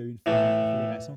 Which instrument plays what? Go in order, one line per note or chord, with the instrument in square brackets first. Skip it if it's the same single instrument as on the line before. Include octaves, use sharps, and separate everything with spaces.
[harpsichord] A2 E3 A3